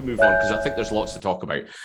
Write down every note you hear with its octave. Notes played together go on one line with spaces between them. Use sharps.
C#5 E5 G#5 F#6 G6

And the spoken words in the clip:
move on because I think there's lots to talk about.